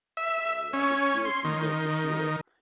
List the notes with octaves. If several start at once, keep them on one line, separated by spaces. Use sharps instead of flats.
E5
C#4
C6
D#3